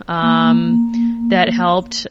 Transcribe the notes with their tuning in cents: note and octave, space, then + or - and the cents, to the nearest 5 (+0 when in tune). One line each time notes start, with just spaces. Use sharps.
A#3 +0